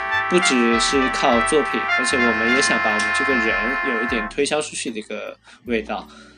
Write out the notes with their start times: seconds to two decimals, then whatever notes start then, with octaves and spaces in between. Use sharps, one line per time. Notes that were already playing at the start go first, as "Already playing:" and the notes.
Already playing: A3 E4 G4
0.11 A5
0.41 F5
0.71 E5
1.01 D5
1.30 E5
1.89 A3 C4 F4 F5
2.19 F5
2.48 F5